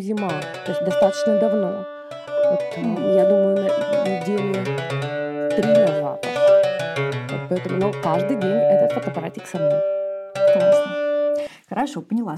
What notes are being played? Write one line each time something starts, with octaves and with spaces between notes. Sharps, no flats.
F#3
F#3
E3
F#3
D4
D4
D4
E4
D4
C#4
B3
A3
B3
D4
D4
E4
D4
C#4
B3
B3
C#3
B2
C#3
E3
C#3
D3
E3
D3
E3
G3
B3
D4
G3
F#3
E3
C#3
B2
C#3
B2
C#3
C#3
C#3
D3
C#3
D3
B2
C#3
C#3
F#3
G3
G3
G3
F#3
G3
D4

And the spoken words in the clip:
зима. То есть достаточно давно. Вот, mm. я думаю, на недели три назад аж. Вот поэтому, но каждый день этот фотоаппаратик со мной. Классно. Хорошо, поняла.